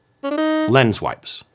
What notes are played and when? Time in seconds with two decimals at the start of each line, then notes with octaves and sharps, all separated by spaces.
0.24 C#4
0.31 D4
0.38 D#4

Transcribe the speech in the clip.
lens wipes.